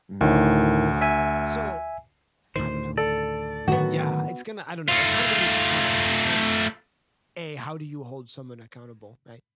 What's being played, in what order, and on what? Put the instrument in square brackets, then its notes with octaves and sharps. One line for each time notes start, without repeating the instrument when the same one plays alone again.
[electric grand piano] D2 [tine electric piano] A2 D#3
[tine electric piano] E5 G#5
[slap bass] D2 A2 D#3 [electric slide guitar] C5
[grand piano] A4 [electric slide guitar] D5
[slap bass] A2 D3 F#3 [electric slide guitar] D#3 [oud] B3 F#4
[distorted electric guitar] A3 F4